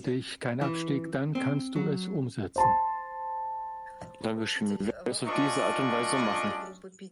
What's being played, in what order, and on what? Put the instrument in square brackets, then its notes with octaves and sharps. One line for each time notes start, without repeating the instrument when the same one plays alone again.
[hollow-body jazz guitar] E3
C4
F#3
[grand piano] C5 A5 C6
[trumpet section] A3 C#4 D4 F4 D#5 C#6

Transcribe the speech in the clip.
dich, keinen Abstieg, dann kannst du es umsetzen. Dankeschön. Wir werden es auf diese Art und Weise machen.